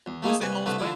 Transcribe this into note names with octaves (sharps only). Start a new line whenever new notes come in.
E2
A3 A#3 D#4 G#4
C2 B4 G#5
C2 D3 A3 B4
D3 F3 E4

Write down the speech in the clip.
il boit ses 11 pintes.